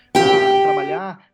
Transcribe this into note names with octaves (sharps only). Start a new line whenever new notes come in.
G4 G5